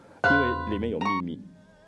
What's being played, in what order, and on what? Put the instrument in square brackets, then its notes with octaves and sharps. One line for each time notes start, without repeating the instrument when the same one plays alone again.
[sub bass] E2 [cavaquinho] B4 F5 C6 [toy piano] C5
[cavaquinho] A#5 C#6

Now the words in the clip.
因为里面有秘密，